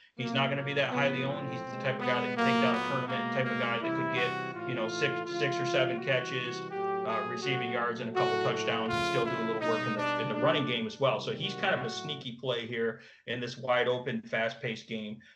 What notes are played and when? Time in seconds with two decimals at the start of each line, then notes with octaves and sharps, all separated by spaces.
0.19 A#2 F#3 A3 A#3
0.56 A#3
0.91 A2 F3 A3 B3
1.28 C4
1.64 B2 G#3
2.00 B3
2.36 A#2 F#3 A3 A#3
2.73 B3
3.08 B2 G#3 A#3
3.44 A#3
3.81 C3 E3 G3 E4
4.17 F#4
4.53 A2 E3 A3 F4
5.25 C#3 E3 G#3 F4
5.98 C3 E3 G3 F#4
6.71 A2 F#3 A3 G4
7.07 G#4
7.43 A#2 F#3 A3 F#4
8.15 A2 F#3 A3 F#4
8.52 F#4
8.87 C#3 F3 A3 F4
9.24 E4
9.61 B2 G3 D#4
9.97 D4
10.32 B2 F#3 A3 D4
11.06 C3 D#3 G3
11.42 F#4
11.78 A2 F#3 A3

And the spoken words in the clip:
he's not going to be that highly owned. He's the type of guy that can take down a tournament, type of guy that could get, you know, six, six or seven catches, uh, receiving yards and a couple touchdowns, and still do a little work in the in the running game as well. So he's kind of a sneaky play here in this wide open, fast paced game.